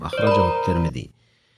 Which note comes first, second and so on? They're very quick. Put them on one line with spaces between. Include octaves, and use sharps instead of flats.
C5 D5 A#4 B5 A#5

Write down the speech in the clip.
أخرجه الترمذي.